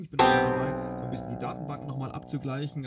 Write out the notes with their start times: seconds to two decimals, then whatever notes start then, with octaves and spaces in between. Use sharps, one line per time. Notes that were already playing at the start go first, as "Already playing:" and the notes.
0.19 B1 B3 C4 G4 A5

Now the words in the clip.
Ich bin auch gerade dabei, so ein bisschen die Datenbanken nochmal abzugleichen.